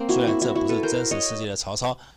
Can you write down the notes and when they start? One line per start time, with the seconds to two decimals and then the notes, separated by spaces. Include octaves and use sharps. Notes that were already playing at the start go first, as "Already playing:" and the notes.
Already playing: A#3 C4
0.09 E4 F#4
0.27 E4 F#4
0.42 E4 F#4
0.55 E4 F#4
0.69 A4 B4
0.83 A#4 C5
1.11 C#5 D#5